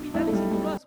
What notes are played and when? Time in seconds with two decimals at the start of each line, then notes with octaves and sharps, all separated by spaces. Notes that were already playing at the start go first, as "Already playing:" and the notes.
Already playing: B1 B2 D4
0.14 B1 B2 E4
0.27 A3
0.33 G3
0.51 G3